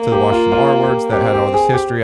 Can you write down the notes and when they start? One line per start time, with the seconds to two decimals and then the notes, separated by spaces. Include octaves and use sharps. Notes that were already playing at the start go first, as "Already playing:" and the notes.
Already playing: A#3
0.12 G4
0.32 F4
0.52 F4
0.83 G4
1.12 C4 G4
1.33 G4
1.54 G#4
1.73 G4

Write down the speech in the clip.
to the Washington R words that had all this history?